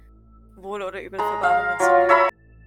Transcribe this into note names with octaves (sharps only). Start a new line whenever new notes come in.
G#3 A#5
F5
F#3 F4
C#5 E5 A#5 B5